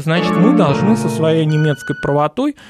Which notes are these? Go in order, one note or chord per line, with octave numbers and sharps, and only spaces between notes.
F3 G#3 D4 A4 C#5
A#2 C#3 A3 A#4 D#7
F#6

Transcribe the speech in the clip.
значит мы должны со своей немецкой правотой